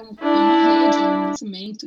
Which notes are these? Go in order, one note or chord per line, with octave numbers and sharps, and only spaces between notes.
D4 E4